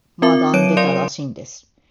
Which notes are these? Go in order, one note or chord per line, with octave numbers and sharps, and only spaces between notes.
C4 F4 A#4 E5 D6
F#3 C#5 D7 D#7
A#4 D5 F5 C6